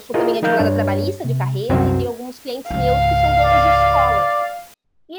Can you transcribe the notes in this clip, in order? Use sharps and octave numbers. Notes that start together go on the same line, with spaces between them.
E4 F4 G#4 A#4 D#5
F3 D#4 A#4 F5 G6
G2 D4 C#5
C3
C2 F#2 C4 F#4 C5
C#2 G#2 F5
D5